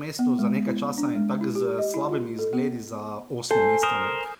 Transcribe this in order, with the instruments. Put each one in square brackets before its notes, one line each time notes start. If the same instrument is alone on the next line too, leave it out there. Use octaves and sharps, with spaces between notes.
[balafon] B3
G#3
E4
D4
G#3
E4
G4
D#5
E4
F4
A4
B3
[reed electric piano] A4 [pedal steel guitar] C5 [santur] G#5
[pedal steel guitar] A#4 C5 [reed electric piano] D#6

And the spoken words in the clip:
mestu za nekaj časa in tako z slabimi izgledi za osmo mesto. Ne.